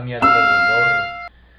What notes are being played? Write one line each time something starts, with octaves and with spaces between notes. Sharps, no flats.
F5 E6